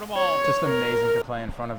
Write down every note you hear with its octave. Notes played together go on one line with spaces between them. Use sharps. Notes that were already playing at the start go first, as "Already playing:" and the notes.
C#5
A#4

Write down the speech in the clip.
them all. Just amazing to play in front of.